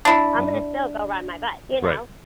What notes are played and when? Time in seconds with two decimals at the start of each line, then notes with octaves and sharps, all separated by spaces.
0.05 D4 E4